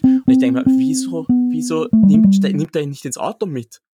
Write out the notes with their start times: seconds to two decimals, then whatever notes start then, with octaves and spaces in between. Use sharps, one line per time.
0.04 C4
0.28 C4
0.66 C4
1.29 B3
1.93 A3
2.03 G3
2.14 A3
2.24 G3